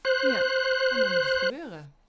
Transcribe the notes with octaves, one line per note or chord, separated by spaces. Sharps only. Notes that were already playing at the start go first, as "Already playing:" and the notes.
C5 F#6